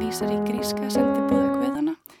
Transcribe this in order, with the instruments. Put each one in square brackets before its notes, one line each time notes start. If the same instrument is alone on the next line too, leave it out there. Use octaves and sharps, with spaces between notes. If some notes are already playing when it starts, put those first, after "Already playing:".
Already playing: [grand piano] E2 F#4
G#3
G#3
C#4
C#4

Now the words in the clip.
vísar í gríska sendibóða Guðana